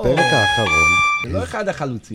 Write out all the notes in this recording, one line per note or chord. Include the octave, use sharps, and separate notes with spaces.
G#5
D6